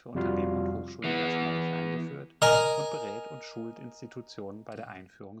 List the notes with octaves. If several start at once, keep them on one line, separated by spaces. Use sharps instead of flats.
F2 C3 G3 F4 F#4 F5
E3 B3
A#4 D#5 G#5